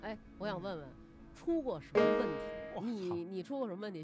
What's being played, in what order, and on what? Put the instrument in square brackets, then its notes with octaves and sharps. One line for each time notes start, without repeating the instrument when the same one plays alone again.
[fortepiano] G#3 A#3 D#4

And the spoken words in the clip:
哎，我想问问，出过什么问题？你你出过什么问题？